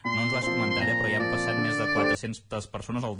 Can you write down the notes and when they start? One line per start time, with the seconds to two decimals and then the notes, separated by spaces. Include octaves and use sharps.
0.05 A#2 C6
0.42 F3 C4 C6
0.69 C6
0.81 A#2 A#5
1.19 F3 C4 D5
1.57 D3
1.96 A3 D4 G4 C5